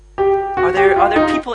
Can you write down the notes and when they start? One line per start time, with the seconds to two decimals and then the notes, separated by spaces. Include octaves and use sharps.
0.18 G4
0.57 F#4
0.77 G4
0.96 F4
1.16 D#4